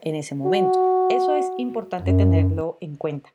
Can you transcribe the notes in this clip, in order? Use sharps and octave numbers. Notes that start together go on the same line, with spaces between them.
F#4
F#2